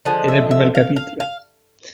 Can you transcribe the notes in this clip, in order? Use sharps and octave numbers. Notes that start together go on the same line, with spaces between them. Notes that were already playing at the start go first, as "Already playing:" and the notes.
D3 F3 G#3 F#5
E5
E5
F5
F5
F5